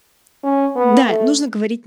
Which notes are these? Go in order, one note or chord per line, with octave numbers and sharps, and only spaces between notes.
C#4
B3
A3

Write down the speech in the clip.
Да, нужно говорить